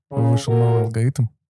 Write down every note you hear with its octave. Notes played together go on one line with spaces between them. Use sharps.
C#3
A3 A#3 F#4 A#4